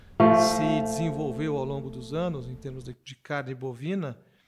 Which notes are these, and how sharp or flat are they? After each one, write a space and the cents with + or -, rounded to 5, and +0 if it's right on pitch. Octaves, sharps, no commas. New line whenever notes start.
F3 -10 A3 +15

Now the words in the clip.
se desenvolveu ao longo dos anos, em termos de, de carne bovina,